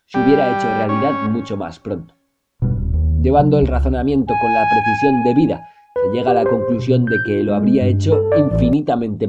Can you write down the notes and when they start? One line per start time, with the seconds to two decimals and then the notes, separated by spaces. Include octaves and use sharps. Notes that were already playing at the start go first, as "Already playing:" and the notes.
0.14 G3
0.89 C#4
2.62 D#1 G2 B2
2.75 D#1
2.94 D#2
3.39 C#3 F#3
3.62 C#2
4.28 G#5
5.96 B4
6.28 G4
6.46 C5
6.79 B2
7.07 G6
7.26 F4
7.49 G#3
7.81 G2
8.12 A4
8.32 D5
8.51 A1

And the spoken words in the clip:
se hubiera hecho realidad mucho más pronto. Llevando el razonamiento con la precisión debida, se llega a la conclusión de que lo habría hecho infinitamente